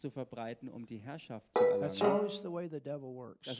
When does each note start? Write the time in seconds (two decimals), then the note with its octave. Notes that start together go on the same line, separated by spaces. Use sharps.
1.56 B4
2.01 G3 G#3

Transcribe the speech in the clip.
zu verbreiten, um die Herrschaft zu That's erlangen. always the way the devil Das works.